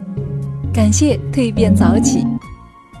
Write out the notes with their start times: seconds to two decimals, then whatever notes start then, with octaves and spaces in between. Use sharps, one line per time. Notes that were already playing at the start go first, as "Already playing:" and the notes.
Already playing: F3 G3
0.17 C#3
0.64 F#2
1.11 C#3
1.57 F#2 F#3 G#3
1.80 A#3 C4
1.95 C#4
2.03 C#3 A#3 C4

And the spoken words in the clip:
感谢蜕变早起，